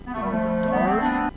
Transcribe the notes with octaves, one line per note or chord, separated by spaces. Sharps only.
B3
A3
G3
F3 A3
G3 B3
A3 C4
B3 D4
D4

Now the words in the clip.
or regard